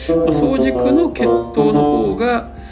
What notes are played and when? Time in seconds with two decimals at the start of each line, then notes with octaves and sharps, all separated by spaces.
0.09 E3
0.20 E3
0.25 D#3
0.33 D3
0.41 C#3
0.58 C3
0.74 B2
1.19 B2
1.25 A#2
1.57 D3
1.74 D3